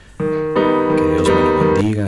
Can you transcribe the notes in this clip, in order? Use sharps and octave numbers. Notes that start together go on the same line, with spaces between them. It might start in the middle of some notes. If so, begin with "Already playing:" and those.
D#3
G3 B3 D#4
D#3
G3 B3 D#4
D#3